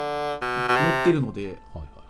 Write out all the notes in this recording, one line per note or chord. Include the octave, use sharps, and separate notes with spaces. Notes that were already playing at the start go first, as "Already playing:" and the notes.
Already playing: D3
B2
B2
C3